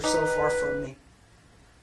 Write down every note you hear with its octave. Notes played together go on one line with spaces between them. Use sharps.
D#4 G4 B4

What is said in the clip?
so far from me.